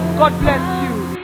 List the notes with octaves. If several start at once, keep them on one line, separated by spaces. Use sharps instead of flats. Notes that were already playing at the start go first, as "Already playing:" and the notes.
Already playing: F1 F2 D3 F3
C4 C5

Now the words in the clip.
God bless you.